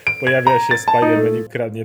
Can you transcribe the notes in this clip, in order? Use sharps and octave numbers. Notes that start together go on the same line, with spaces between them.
D7
G#6
A#5
A6
A5
D#4
A3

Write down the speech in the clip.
pojawia się Spider-Man i kradnie